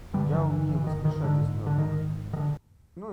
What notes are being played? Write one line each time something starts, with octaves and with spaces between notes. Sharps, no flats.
G2 D3 G3
F3
E3
E3
D#3
D#3
G#2 D3
D3
D#3
D#3
D3